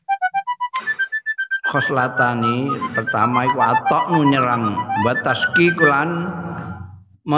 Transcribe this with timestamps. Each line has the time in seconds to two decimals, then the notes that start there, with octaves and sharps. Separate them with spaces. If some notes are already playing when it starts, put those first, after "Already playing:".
0.08 G5
0.21 F#5
0.34 G5
0.46 B5
0.60 B5
0.73 C6
0.86 A6
0.98 G6
1.12 A6
1.26 A6
1.38 G6
1.50 G6
1.63 G6
1.75 G6
1.81 A6
1.99 G6
2.16 F#6
2.41 E6
2.68 D#6
2.80 C6
2.94 A6
3.06 G6
3.20 E6
3.32 C6
3.46 B5
3.59 A5
3.72 A5
3.85 G5
3.97 B5
4.11 A5
4.24 B5
4.36 E6
4.50 D#6
4.62 D#6
4.76 B5
4.88 G5
4.95 A5
5.02 B5
5.14 A6
5.28 G6
5.41 F#6
5.53 F#6
5.67 G6
5.79 A6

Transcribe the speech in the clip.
khoslatani pertama iku ataqnu nyerang. Bataski kulan